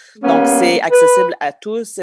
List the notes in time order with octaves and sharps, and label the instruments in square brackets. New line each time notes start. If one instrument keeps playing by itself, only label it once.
[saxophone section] G3 A#3 B3 C#4
B4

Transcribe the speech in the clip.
Mhm. Donc, c'est accessible à tous.